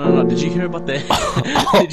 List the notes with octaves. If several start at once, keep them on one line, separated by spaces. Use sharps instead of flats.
F3 A3 A#3 F#4 C#5